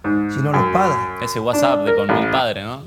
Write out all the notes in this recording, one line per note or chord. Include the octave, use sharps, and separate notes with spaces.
G#2
F#2
D4
A#4
A1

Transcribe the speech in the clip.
sino a los padres. Ese WhatsApp de con mil padres, ¿no?